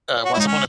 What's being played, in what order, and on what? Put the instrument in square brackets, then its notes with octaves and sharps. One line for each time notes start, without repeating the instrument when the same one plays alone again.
[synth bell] C#5
[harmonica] F#4
E4
[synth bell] G#3 [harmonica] D#4
[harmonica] C#4